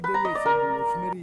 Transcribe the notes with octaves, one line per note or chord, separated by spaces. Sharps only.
B4
A#5
D#5
D5
A#4